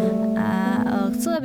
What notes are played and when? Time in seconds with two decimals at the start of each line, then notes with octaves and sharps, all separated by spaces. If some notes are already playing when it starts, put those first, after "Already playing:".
Already playing: F#3 G3 A3
0.66 B3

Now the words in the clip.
a uh, chcela